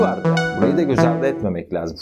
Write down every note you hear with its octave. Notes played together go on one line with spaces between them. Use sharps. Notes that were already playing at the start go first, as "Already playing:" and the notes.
Already playing: F#2 F#5
E3
F#5
F#2
E3